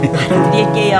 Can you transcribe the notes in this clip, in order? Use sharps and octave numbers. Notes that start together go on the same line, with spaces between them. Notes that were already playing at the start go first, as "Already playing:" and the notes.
Already playing: C#3 E3
F#3
C#3 E3